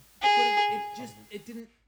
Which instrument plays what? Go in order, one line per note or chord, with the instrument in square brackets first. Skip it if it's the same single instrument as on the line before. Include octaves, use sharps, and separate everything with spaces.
[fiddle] G#4